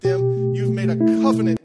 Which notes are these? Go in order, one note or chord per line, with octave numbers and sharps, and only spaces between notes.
B2 G4
B2
A3
B2
A3
A3
A3 E4
A3
B2